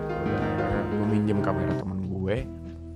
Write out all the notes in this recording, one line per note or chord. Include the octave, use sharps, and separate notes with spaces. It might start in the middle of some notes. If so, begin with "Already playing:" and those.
Already playing: D#3 G#3
F4
G#2
G#2
F4
G#2
G#3
G#3
C3 D#3
D#3
D#4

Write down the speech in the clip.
ya udah akhirnya gue minjem kamera temen gue